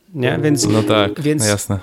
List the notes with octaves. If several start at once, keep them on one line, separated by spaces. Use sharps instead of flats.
A#2 F4 A#4
F4
C4 F4
D#4 G#4
C4